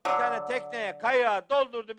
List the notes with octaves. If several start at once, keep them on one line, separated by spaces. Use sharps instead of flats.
D3 F#3